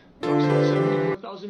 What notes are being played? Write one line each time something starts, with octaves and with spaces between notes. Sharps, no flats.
D3 F4 A4
C5
G4 B4
E3 G4